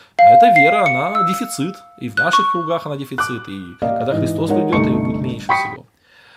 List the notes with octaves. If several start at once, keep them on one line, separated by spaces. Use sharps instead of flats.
F5
C7
C#7
E6
F#6
C#6
D6 F#6
A#3 A#4 D5 D#5 F5
G#2 E3 D#5
G#3 D#4 A#4 C#5 F#5
G1 C2 A3 D#4 C#6 C#7
G5 B5 C#6 D#6 B6 C#7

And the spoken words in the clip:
эта вера, она дефицит. И в наших кругах она дефицит. И когда Христос придет, ее будет меньше всего.